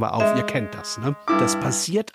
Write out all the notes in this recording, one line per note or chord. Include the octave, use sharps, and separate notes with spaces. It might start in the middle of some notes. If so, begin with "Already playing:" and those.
G#3 E5
G2 E4 D6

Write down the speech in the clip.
wir auf, ihr kennt das, ne? Das passiert